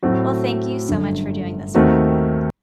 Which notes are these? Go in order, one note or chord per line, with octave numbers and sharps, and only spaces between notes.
A2 F#3 A3 C4 F#4
G1 F#2 D3
D#2 D#3 A3 C4 F#4